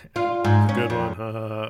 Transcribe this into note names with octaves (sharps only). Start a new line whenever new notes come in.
F4
G#2
C#4
F2